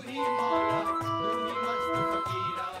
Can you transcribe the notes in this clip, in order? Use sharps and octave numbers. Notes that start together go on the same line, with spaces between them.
B4 A5 C6
E4
E4 D6
E6
B5 D6
B4
D6
B4 C6 E6
E4